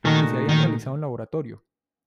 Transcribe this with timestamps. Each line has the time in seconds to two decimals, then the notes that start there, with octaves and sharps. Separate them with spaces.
0.05 A#2 D#3 A3 D#4 F#4
0.49 D#3